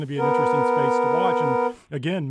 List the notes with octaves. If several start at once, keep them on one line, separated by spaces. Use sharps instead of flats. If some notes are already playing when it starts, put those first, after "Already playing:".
B3 A#4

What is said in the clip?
to be an interesting space to watch. And again,